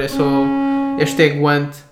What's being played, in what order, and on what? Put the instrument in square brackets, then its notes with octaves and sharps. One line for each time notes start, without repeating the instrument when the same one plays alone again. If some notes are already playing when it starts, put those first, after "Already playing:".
[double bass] C#4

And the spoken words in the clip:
É só hashtag want,